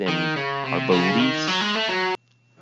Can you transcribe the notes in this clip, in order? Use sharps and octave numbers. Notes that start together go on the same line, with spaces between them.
D#3
C#3
C3
C#3
D#3
F#3
G#3
A3
F#3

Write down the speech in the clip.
and our beliefs,